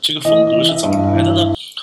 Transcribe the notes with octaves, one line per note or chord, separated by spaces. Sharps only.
E3 D#5
E3
E5
G2
E3